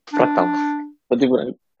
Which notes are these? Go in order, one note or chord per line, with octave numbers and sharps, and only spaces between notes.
D4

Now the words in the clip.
fraktal. Benar.